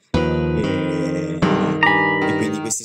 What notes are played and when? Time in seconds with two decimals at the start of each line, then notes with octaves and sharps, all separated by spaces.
0.14 D#2 D#3 F3 B4
0.63 D#3 C4
1.42 B1 G2 C3 D#3
1.83 G2 G#5 A#5 B5 D6
2.22 D#3